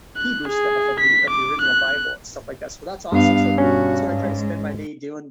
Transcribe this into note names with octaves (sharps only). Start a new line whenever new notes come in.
F#6
G#4
B6
D6
F#6
G2 B3 F5
B2 C#4 F#4
G#2 G#3